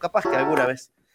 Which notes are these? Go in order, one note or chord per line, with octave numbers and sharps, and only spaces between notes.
F#3 A3 C#4 F4 G4